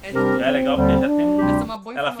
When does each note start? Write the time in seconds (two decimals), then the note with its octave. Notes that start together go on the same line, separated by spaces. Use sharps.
0.13 C3 G3 C4 D4 G4 A#4
0.44 C4
0.75 D#2 D3 G3 C4
1.07 D4
1.38 D2 C3 G3 C4 G4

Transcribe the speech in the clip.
É tudo. já é legal porque já tem um. Essa é uma boa Ela informação.